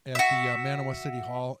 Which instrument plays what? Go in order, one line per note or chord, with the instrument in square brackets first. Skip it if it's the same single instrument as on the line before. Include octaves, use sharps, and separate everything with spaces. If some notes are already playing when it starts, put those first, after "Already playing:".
[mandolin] F#4 E5